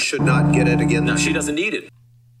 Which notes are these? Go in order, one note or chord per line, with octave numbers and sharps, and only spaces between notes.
D2 D3 F3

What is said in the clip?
should not get it again. No, she doesn't need it.